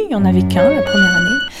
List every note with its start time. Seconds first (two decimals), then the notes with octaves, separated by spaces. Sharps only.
0.17 F#2
0.56 C#5
0.88 F#6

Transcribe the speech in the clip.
Il n'y en avait qu'un la première année.